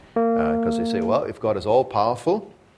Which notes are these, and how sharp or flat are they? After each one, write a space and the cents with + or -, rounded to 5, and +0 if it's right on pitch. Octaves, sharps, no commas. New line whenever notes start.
A#3 -25